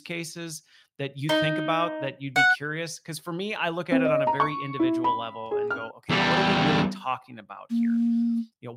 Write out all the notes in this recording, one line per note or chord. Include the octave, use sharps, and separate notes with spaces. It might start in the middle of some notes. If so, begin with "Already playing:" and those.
D#4
F#5
C4
D#5
A#5
C#6
E4
B5
G#4
F6
E2 G3
A#3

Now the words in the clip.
cases that you think about that you'd be curious, because for me, I look at it on a very individual level and go, okay, what are we really talking about here? You know,